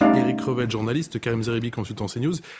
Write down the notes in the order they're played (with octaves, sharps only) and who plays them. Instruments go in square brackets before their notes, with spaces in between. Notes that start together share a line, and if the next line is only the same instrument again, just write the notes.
[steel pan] G3 A3 C#4 D#4 D5 F5